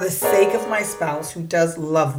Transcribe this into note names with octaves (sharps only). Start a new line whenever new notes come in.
G#4 A#4 B4 C#5 D5 F#5